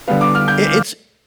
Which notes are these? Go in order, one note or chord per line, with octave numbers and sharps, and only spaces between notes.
D3 G3 B3 F5
D6
F6
G6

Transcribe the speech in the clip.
It, it's,